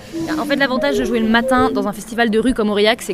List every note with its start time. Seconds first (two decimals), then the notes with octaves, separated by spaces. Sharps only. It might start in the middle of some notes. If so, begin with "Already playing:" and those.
0.13 E4
0.28 D#4
0.42 D4
0.63 A#3
0.75 D#5
0.88 G#4
1.02 F#4
1.25 A#3
1.42 C5
1.56 A4
1.67 C4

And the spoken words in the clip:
En fait, l'avantage de jouer le matin dans un festival de rue comme Aurillac, c'est